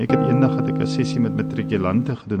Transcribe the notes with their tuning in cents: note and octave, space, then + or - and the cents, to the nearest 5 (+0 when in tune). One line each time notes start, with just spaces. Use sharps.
D#3 +0 C4 +0 E6 +0